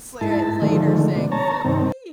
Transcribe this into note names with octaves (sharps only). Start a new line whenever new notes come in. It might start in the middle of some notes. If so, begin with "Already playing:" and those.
G#2 E4 A5
D3 D#3 F3 G#3 A3
B2 D4
C#5 A5 A#5
G2 C3 D#3 C4